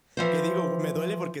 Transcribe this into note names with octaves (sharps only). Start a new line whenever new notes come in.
E3 F3 C5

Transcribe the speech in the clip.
Que digo, me duele porque